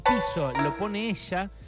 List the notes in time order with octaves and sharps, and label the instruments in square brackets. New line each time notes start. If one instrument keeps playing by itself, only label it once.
[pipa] B4 C#5 A5
E4 A#4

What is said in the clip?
piso lo pone ella,